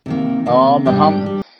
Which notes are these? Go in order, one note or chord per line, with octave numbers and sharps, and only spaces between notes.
C3 D#3 A#3
C3 D#3 A#3
G#2 G3 D4 G4
G3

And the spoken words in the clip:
Ja, men han,